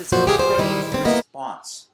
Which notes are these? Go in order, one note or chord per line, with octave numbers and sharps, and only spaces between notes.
F#2 A#2 F3 F#4 C5
G4 G#4 A#4 F5
C5
D#3 G3 E4
D3 C4
A#3 B3 E4 D#5